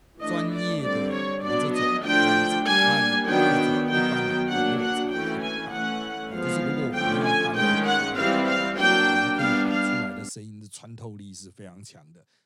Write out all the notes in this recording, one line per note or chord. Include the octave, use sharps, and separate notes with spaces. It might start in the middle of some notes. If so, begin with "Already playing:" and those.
E3 A3 D4 D#5
D5
D3 G3 C4 D5
C#5
F#3 B3 D4 D5
D#5
D3 F3 A3 D4 G5
G3 A#3 D4 G#5
D#3 F#3 B3 D4 G5
D#3 F#3 B3 G5
F#3 A#3 D4 F#5
F#5
E3 A3 C#4 G5
G#5
E3 A3 C#4 F#5
F3 G#3 B3 F5
D3 F3 A3 C#4 G5
G#5
D#3 G#3 C#4 G5
F#5
E3 G3 C4 F5
F5
F#3 A#3 D4 G5
G3 B3 D4 F5
F5